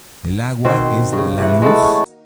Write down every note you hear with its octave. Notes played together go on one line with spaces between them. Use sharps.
B2 D#3 C4 C5
G2 C#3
C3 E3 F#5
G#3 A3 B3 A4
C#4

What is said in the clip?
El agua es la luz